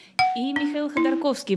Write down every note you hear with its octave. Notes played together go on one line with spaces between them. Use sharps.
F#5
D4
E4